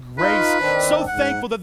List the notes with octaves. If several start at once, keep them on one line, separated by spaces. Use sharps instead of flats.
D#4 F4 B4
D#3 C4 D4
G#2 F#5